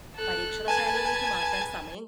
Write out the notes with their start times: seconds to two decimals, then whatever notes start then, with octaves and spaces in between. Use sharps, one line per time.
0.16 A4 F#6
0.68 B4 G#5 A5 G#6